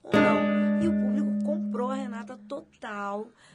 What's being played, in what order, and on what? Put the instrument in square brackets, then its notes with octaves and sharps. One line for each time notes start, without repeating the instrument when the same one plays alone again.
[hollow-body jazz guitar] G#3 D4